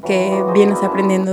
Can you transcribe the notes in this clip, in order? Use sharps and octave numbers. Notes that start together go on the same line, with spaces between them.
E3 F#3 F4
F#4 G#4 A#5 D6
F#4 G#4 C5 D#5
A#3 D4 E4 G#4
C#4 E4 A5